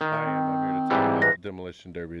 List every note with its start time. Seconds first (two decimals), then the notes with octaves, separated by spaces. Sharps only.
0.01 D#3
0.26 C4
0.90 G#2 E3 G3
1.22 B4 A#6